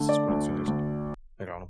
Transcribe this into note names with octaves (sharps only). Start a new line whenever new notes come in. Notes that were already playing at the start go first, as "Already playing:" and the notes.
Already playing: D3 A3
D5
D2
D2